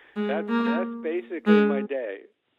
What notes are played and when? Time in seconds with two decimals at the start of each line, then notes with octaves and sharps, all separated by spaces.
0.16 G#3
0.49 A#3
1.47 G#3